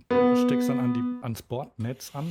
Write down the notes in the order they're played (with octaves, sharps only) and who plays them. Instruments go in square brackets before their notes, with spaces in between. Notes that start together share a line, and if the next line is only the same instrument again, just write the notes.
[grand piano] B3